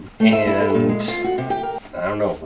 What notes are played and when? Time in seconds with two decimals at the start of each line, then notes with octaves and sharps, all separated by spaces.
0.20 A3
0.33 E5
0.47 E4
0.61 A4
0.74 A#2
0.89 G#3
1.08 F4
1.24 F#4
1.38 C3
1.50 G4
1.63 A#4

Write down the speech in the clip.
and I don't know.